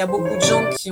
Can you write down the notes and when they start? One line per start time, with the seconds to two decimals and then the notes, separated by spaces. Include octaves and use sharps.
0.08 C5
0.17 E3
0.25 C#5
0.42 C3 D5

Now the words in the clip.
a beaucoup de gens qui